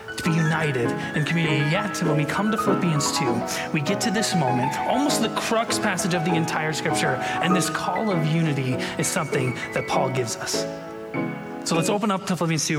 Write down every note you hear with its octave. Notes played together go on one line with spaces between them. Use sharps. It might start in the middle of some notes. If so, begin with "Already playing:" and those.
Already playing: A3
F#6
B2 G#3 D#4 E6
A6
G#6
F#6
G#6
C#3 E3 G#3
G#6
A6
B6
D#3 G#3 D#4 B6
G#6
E6
D#3 A3 C#4 E4
F#6
E6
D#6
C#3 G#3 B3 D#4 E6
C#6
B5
G#5
F#3 B3 D#4 F#5
E5
B2 G#3 C#4 D#5
F#5
D#5
F#5
E3 G#3 B3 G#5
A5
F#5
E5
D#3 G#3 C#4 D#5
E5
A2 G#3 B3
E5
F#5
B2 A3 D#4 G#5
B2 G#3 D#4 F#5
E5
F#5
C#6
D#3 A3 E4 D#6
F#6
B6
E3 G#3 B3 E4 C#7
F#3 B3 E4
C#7
C#7
A2 E3 A3 C#7
C#7
B6
C#7
F#3 C#4 E4 C#7
E3 A3 C#4 E4
C#3 E3 G#3 B3 C#7
D#3 F#3 C#4 D#7